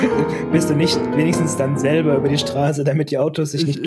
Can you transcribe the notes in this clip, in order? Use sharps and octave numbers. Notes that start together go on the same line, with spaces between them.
A4
D#2 C#3 E3 G#3 B3 A#4
G#2 F3 A#3 D#4
A#4
C2 B2 G3 A4
B4
A#1 G#2 F3 C5
C#2 B2 G#3 C4 F4
A#4
F#1 E2 C3 E3 G3 A4
D5
C#5